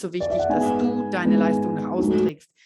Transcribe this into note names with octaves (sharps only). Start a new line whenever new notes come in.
D5
E5
F#5
G#2 G#3 B3 G#5
G#2 G#3 B3
G#2 F#3 A3